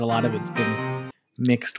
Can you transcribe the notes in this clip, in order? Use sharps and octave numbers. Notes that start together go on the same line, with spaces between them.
D#3 G3 A#3
F3
C4 G4 A#4 D#5
C3